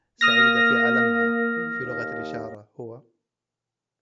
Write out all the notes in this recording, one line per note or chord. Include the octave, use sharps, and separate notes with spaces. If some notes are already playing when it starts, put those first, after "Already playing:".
A#3 D#6 F6 A#6
D#2